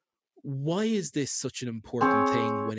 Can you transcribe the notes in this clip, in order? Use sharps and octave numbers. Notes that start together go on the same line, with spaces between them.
C4 G#4 C#5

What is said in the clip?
why is this such an important thing when